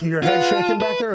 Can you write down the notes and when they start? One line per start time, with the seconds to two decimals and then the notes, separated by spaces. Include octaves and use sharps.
0.23 F4 G#4 B4 F#5
0.54 A5
0.81 B4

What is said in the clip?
Your head shaking back there?